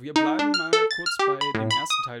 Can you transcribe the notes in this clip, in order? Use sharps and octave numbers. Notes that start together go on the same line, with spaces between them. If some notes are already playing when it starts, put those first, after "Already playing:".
D#4
D4
F6
A4
A6
F6
G4
B5
A2
B5
D#6